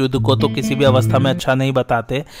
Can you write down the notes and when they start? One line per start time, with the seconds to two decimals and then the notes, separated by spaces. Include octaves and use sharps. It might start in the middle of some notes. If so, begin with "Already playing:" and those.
0.17 A2
0.40 A3
0.63 A3
0.86 A2
1.09 F3